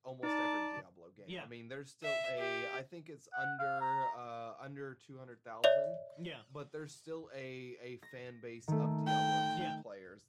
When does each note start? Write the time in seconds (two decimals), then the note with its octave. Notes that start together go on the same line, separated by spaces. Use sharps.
0.23 D#4 D5 A5
2.03 E5
2.38 G4
3.33 F#5
3.59 F5
3.81 A#5
5.64 C#5 D5 E5 F7
8.02 A#6
8.68 D#3 A3
9.07 G5